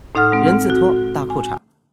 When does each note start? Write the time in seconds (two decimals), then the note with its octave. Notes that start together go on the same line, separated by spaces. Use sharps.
0.15 A2 D#4 A4 F#5 F6
0.32 G#3 C4
0.70 F#4
1.30 G#5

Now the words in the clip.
人字拖、大裤衩，